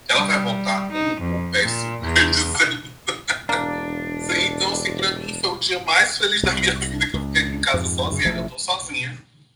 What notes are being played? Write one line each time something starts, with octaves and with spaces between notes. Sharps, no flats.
G3
D#4
F2
A#2
E2
E1 A#3 D4
C2
C#2
F2 G#2
F#2 C#3
A1 F3 A3